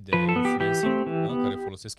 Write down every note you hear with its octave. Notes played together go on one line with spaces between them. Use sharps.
F3 B4
A4
B3
G4
E3 G4
A3 C4
E3
B3